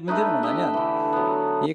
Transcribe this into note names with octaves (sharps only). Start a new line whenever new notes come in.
A3 D4 D#4 B4
G4 D#5 E5
D3 E3
F#3 B3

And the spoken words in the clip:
문제는 뭐냐면, 이